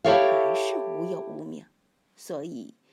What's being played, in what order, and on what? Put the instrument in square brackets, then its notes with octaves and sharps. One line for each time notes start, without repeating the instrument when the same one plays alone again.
[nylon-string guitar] E4 G4 A4 C#5 E5 F5